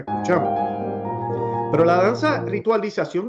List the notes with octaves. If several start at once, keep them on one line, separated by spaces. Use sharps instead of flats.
G#2 G#5
G#5
G3 A#3 F5
G5
G#2 G#5
G3 A#3
A#2 A#5
G#5
G3 A#3
A#5
A#2 G#5
G3 A#3
A#2
F3 A#3